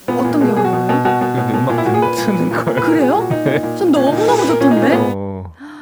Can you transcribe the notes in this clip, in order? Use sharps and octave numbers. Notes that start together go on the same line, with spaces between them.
A#2 B3
B3
A#2
A#3
B2 G#3
A#3
B2 G#4
F#4
B2
B2
B2 F#4
B2
B2
B2
A#2
E4
A#2 F#4
G#4
A#2 B4
A#2
A#2
A#2
A#2 A#4
B4
A#2
A#4
A#2 G#4
G#4
A#2
F#4
A#2 D#4
A#2
A#2
A#2
A#2 C#4
D#4
A#2
D#4
A#2 G#4
B4
A#2
A#4
A#2 C#4
D#4
A#2
C#4
A#2 B3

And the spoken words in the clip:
어떤 게 어려워요? 그렇게 음악 든, 트는 거요. 그래요? 네. 전 너무너무 좋던데? 어.